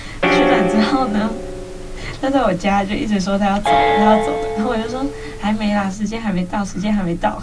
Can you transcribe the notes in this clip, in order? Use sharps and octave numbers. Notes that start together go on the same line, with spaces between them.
F3 F#3 C#4 D4 F#4 G4
A4 F5 G#5